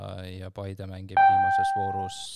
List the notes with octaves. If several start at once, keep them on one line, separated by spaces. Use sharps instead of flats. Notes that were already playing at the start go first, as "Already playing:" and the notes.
G5